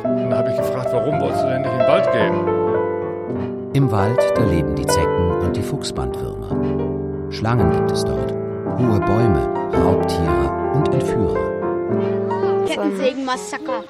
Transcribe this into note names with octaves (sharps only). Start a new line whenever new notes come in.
B2 E5
G3
E5
D5
E5
G2 F3 F5
F5
E5
C5
E5
D5
C5
G2 F3 B4
A4
B4
B2 G3
G4
B4
D5
F2 D3 G3 C5
B4
A4
F4
B2 G3
G4
E2 D3 G3
A2 E3 G3 G4
G2 E3 G3 G4
F4
F4
G4
F2 E3 G3 A4
G4
F4
F4
G4
G2 E3 G3 F4
A4
C5
F4
A2 G3
G4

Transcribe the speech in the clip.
Und da habe ich gefragt, warum wolltest du denn nicht in den Wald gehen? Im Wald, da leben die Zecken und die Fuchsbandwürmer. Schlangen gibt es dort, hohe Bäume, Raubtiere und Entführer. Kettensägenmassaker.